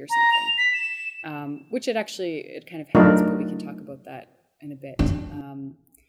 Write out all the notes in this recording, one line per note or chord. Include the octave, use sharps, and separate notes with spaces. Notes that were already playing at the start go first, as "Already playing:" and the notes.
A#5
F7
B6
E7
F#3 A3 D4 D#4 F4 A#4
D4